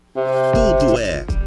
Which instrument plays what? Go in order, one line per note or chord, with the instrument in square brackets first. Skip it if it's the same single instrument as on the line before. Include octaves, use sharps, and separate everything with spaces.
[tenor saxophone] C3